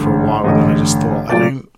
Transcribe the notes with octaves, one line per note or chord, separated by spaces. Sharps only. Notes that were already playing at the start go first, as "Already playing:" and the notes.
Already playing: A1 G2 D3
A1 G2 D3 D#5
A#2 F#3 A3 D5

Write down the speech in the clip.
for a while, and then I just thought I don't.